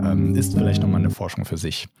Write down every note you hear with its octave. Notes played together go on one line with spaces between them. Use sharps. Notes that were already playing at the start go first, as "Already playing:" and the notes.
Already playing: G2 G3 C#4
G2 D#3 G#3 B3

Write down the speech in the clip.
Ähm, ist vielleicht nochmal eine Forschung für sich.